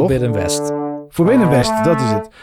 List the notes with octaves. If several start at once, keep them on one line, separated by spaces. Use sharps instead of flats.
D3
B2
A3